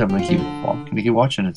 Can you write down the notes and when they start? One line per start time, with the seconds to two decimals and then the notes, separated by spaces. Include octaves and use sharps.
0.09 G4
0.19 F4
0.28 F3
0.38 D3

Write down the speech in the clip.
I'm gonna keep I'm gonna keep watching it.